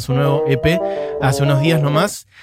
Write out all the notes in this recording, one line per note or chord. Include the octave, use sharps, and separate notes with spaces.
B3
D#3
E4
G3
D3
C#3
D#4
B2
F2
G#3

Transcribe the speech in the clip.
su nuevo EP hace unos días nomás.